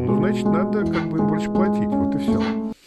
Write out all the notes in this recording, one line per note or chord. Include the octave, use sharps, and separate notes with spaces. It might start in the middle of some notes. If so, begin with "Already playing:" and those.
Already playing: B2
G#3
G#3
E3
G#3
G#3
C#4
A3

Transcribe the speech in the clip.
Ну, значит, надо как бы им больше платить. Вот и все.